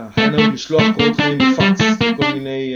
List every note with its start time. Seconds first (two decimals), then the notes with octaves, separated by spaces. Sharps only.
0.18 A3
0.38 A3
0.80 A3
1.00 A#3
1.20 D4
1.40 C4
1.60 G3
1.81 A3
2.01 A#3
2.22 D4